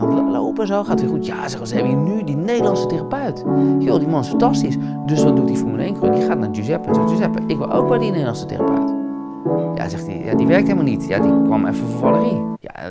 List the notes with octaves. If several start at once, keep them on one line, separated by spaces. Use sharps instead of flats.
G#3 C#4 E4 A4
A2 F#3 A3
G#2 G#3 B3
B2 G#3 B3 D4 G#4
D3 F#3 C#4
D3 A3 C#4
C#3 F#3 A3 D4 A4
F#3 A3 D4 F#4 B4
E3 A3 E4 G#4 B4
D3 F#3 B3 E4
G#3 C#4 E4 A4 C#5
E3 B3 D4 G#4
F#2 C#3 E3 A3
E3 A3 C#4 G#4 D5
E3 A3 E4 B4 D5